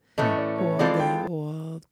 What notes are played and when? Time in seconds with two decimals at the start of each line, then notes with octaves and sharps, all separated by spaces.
0.18 A2 E3 A3 C#4 D#5
0.38 D5
0.58 C#5
0.79 E3 G#3 C4 F4 A4 D5
1.00 G5